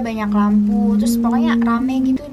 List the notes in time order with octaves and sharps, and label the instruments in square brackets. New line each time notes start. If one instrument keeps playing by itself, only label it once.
[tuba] G#3
A#3
C4